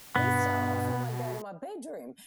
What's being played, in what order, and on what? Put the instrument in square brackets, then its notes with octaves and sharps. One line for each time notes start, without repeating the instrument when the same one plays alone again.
[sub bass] G2 [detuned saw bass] B2 [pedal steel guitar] B3